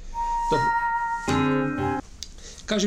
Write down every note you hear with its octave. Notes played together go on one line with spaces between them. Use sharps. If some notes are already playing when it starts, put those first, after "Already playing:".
A#5
F6 A#6
D3 C4 D4 G#4 C5 E6 G6 D#7
C3 G#5